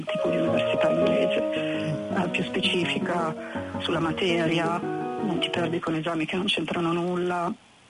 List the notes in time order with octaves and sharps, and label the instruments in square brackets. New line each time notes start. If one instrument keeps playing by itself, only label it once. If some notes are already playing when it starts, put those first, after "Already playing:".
[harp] D#5
C#5
[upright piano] A#3 [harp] B4
[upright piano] A#2 [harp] C#5
[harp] D#5
[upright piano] A#4
[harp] D#5
[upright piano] E4
[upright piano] G#3 [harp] C#5 D#5
[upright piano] G#3
D#4
D#3
G#2
G#2
F#3
B3
B3
F#3
C#3
F#3
A#3
E4
F#2
F#2
D#2
A#3
A#3
D#3
[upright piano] G#3 [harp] G#4 A#4
[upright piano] D#3 [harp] F#4
[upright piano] B3 [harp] G#4
[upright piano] D#3 [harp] A#4
[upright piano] E4
B2